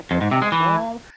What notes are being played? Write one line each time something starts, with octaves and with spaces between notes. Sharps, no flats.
F2
G#2
C3
G#3
E3